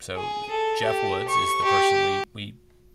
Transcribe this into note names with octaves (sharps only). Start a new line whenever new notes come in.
G#4
A4
G4
C#6
G4